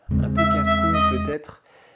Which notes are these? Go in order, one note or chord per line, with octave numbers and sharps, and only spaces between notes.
E2 C#3 G#3 C4
E5
E5
D#5